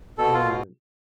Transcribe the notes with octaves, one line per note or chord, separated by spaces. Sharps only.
B2 A4
F4